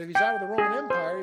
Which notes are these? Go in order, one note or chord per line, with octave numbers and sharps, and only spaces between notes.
G5
G#4
C5